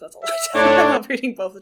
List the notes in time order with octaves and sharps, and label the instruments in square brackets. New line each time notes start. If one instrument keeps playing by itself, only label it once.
[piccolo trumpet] E5
[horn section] A2 D4 [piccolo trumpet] C#5